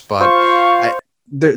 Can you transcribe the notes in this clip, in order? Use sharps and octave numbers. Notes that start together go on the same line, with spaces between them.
F4 C5 F5 C#6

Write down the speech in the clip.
but there,